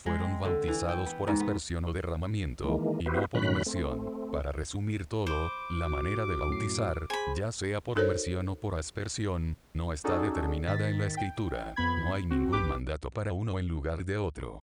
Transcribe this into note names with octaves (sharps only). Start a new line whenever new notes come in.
G#3
C4
D3
E3
G5
B3
G#2
B3
D#3 E3 G#3 A#3
B3 E4 F#4 G4 B4 C5
A2 D#3 F#3 C#4 B5 F#6
A3 C4
C5 B5 D6
F#4
F#2 A2 C7
G#4 C5 G#5 B5
D#4 F#4 A4 A#4 C5 C#5
C#4 D#4 F#4 G#4 A4 D5
G#2 D#3 A6 B6
G5
F2 B3 B5 G#6
C4 F#4
A#1 G4 B4 D6